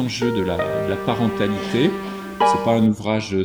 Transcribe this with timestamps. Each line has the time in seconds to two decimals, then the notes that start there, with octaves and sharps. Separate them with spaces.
0.22 A#4
0.59 G3 D#5
2.40 A#4 D5 G#5 B5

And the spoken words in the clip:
enjeux de la, de la parentalité, c'est pas un ouvrage